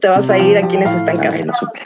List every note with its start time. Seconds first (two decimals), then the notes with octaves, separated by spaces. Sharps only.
0.16 C3
0.30 F4
0.40 F3 G4
0.62 F3 G4
0.75 G5
0.85 A2 F5
1.09 A2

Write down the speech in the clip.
te vas a ir a quienes están casados,